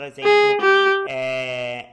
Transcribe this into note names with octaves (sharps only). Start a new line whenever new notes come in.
G#4
G4